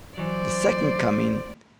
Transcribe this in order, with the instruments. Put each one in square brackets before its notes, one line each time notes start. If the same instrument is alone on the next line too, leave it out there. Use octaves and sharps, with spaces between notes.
[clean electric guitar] E3 F#3 [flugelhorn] C5 [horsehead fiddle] D5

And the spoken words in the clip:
The second coming,